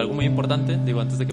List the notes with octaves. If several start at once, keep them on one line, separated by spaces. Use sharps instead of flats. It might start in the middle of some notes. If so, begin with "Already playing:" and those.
Already playing: G#3 D4 G#4
C3